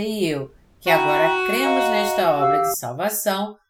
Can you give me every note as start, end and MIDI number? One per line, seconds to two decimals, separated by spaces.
0.87 1.34 64
0.87 2.58 66
0.87 1.34 79
0.87 1.34 82
1.63 2.16 75
1.63 2.16 77
1.63 2.16 82
2.39 2.70 67
2.39 2.70 77
2.39 2.70 88